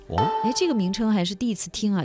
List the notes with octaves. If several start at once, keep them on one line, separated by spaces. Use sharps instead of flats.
A4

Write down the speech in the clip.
哦，哎，这个名称还是第一次听啊！